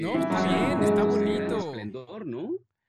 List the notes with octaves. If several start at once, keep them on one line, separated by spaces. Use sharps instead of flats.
E3 E4
F#2 F#3
E3
F#2 F#3
G#2 G#3